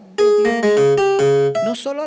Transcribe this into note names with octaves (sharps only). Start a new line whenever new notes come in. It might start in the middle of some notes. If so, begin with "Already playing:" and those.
G#4
A#3
G#3
C#3
G4
C#3
E5